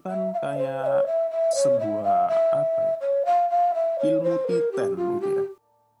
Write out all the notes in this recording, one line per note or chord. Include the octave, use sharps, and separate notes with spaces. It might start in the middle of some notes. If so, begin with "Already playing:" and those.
E5
F5
E5
C5
E5
C#5
E5
E5
C#5
E5
F5
E5
C#5
F5
F5
E5
C#5
C5
A#4
G4
F4
G4